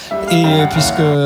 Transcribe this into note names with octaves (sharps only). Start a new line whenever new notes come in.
G3 E5
F5
F#2 G5
F#5
F#1 F5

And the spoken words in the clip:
Et puisque